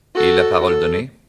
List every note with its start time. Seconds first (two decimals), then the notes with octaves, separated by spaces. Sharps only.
0.15 F#4 A4
0.64 A4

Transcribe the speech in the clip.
Et la parole donnée?